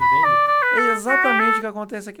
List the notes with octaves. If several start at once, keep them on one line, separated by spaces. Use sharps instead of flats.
B5
D5
D5
B4
A4
F#4
G4
A4